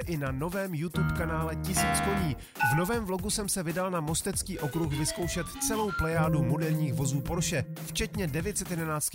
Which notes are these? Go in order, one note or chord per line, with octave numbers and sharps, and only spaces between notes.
D#2 A#3 F6
C#2 F5 B6 F7
G#5 A5 F#6 E7
B4
G#4
D#4
E5
D6
C#4
C6
F6
D#3 E3 C5